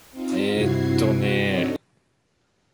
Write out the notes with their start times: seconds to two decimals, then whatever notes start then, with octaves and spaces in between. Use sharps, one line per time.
0.12 C4 D#4 F4
0.54 G2 C3 E4 F#4 G#6 C7
1.01 F#4
1.45 C4 D4 D#4 A4 C#5 D#5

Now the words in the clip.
えー、っとね、